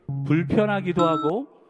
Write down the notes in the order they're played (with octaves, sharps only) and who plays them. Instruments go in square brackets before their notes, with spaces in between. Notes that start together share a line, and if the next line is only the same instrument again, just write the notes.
[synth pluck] C#3
[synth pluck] D#4 [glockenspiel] E6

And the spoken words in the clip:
불편하기도 하고,